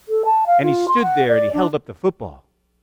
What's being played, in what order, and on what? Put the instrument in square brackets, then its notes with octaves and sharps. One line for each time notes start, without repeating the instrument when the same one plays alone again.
[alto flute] A4
A5
F5
F4
C6
F#5
D5
D4